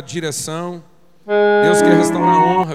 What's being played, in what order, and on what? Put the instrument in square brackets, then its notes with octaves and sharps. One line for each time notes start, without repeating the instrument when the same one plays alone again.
[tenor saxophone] G#3
[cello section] F3 D4 E4
[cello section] F#4 [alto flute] A#5